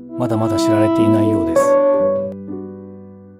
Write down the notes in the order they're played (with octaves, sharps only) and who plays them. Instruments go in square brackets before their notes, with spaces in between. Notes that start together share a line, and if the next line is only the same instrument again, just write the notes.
[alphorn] E4
[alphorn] D4 [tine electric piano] C#5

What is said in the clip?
まだまだ知られていないようです。